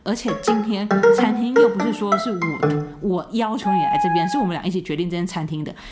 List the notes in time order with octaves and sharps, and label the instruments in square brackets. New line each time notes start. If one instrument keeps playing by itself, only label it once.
[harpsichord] C#5
G#4
G3
A#4
B3
A#4
D4
E5
C6
D3
[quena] G#5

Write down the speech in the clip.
而且今天餐厅又不是说是我我要求你来这边，是我们俩一起决定这间餐厅的。